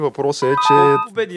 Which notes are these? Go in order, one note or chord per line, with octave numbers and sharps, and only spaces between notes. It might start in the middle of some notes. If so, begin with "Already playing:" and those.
B5
G6
D#6
A5